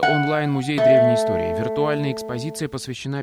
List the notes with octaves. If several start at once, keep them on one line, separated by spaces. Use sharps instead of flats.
F#5
A3